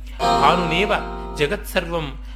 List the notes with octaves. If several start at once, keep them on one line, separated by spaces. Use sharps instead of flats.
C3 F3 A#3 C4